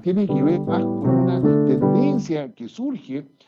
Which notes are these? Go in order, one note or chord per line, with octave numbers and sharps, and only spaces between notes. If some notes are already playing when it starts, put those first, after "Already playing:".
D3 G3 B3
A2 G3 B3 E4
C3 F#3 C4 F#4
D3 A3 D4 A4
D3 G3 B3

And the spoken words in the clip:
tiene que ver más con una tendencia que surge